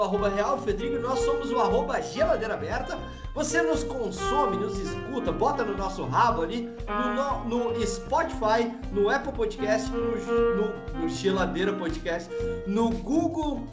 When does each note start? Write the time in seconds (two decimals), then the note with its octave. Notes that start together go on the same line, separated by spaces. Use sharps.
0.12 G4
0.79 A#4
1.14 A#4
1.47 A#4
2.15 G#4
2.83 C5
3.50 A#4
4.17 G4
4.85 F4
5.19 D#4
5.53 C#4
6.20 A#3
6.87 G#3
7.56 A#3
8.23 C4
8.91 C#4
9.58 C4
9.92 A#3
10.26 A#3
10.94 C4
11.27 C#4
11.61 D#4
12.28 A#4